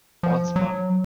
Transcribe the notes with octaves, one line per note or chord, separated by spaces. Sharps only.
F3
F#3